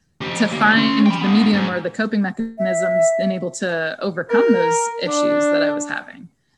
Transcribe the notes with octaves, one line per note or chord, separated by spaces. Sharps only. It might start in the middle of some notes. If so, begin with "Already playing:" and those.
F3 G4
D3 A#3
C#4 C6
G5 B5
D3 B3
G#2
E5
A#4
D4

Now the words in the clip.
to find the medium or the coping mechanisms and able to overcome those issues that I was having.